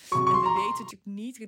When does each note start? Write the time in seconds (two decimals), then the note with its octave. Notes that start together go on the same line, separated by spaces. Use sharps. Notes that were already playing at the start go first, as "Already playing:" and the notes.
0.11 C3 F#3 C#6
0.27 C#6
0.34 C6
0.46 A#5
0.56 C6